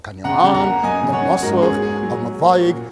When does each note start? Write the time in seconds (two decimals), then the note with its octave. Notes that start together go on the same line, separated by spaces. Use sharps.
0.24 C#3 F#5 A#5
0.44 C#3
0.54 F#5 A#5
0.64 A#3
0.83 F#2 D#5 G#5
1.03 C#3
1.13 C#5 F#5
1.23 C#4
1.42 G#2 F#4 A#4
1.62 C#4 G#4
1.82 C#4 G#4
2.03 F#3
2.23 F#3
2.41 A#3
2.61 A#2 F#4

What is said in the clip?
كان جوعان أو موسخ أو متضايق